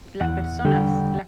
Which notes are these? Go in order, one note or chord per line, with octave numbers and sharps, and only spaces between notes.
E2 F#5
D3 G3 G5